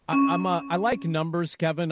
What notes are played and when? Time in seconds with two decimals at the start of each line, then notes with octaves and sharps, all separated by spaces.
0.13 C#4